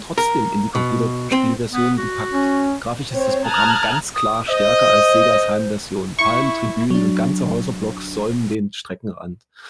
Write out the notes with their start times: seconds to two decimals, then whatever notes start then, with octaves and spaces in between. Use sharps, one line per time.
0.18 A#4
0.75 B2
1.32 C4
1.73 B3
1.98 F#4
2.32 C#4
3.09 C4 C#5
3.46 A5 A#5 D#6 F6 F#6 G#6
4.14 D#6
4.48 C5 D#5
6.19 E4 C#6
6.90 F#3 D4